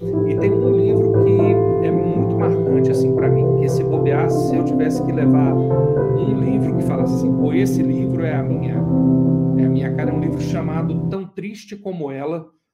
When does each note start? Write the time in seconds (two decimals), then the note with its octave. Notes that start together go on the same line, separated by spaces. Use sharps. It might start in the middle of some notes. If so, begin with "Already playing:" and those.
Already playing: A1 A2 F3 G4 B4
0.12 A2 E4 G4
0.38 A1 G4 B4
0.63 A2 G4 B4
0.88 A1 F4 A4
1.14 A1 G4 B4
1.39 A1 F4 A4
1.65 A1
1.90 F3
2.16 A2
2.40 E3 G4 B4
2.66 C3 G4 B4
2.91 C3 G4 B4
3.17 C2 F4 A4
3.42 E3 G4 B4
3.67 E3 G4 B4
3.92 C2 F4 A4
4.12 F4 A4
4.19 E3
4.31 D4 F4
4.43 C3
4.50 B3 D4
4.68 E3 C4
4.94 C2 B3
5.19 C3 C4
5.45 C3 F4 A4
5.70 D2 A4 C5
5.95 E1 G4 B4
6.21 C3
6.46 C3 B3
6.72 F3 C4
6.97 C3 B3
7.22 C3 B3
7.38 B3
7.48 C3 C4
7.73 F3 C4
7.99 E1
8.24 C3
8.49 E2 B3
8.75 E2
8.88 C4
9.00 C3
9.25 E2
9.51 C3
9.76 C3
10.01 E2 B3 D4
10.27 E2
10.52 F3
10.77 E2